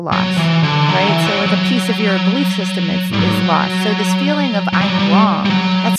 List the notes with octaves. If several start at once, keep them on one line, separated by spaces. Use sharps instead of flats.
F#3
E3
D3
F#3
E3
F#3
F#3
G3
F#3
F#3
G3
F#3
G3
G3
F#3